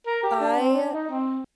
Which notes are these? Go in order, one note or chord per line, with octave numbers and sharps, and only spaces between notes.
A#4
G4
D4
C4
D4
D#4
C4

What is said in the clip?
I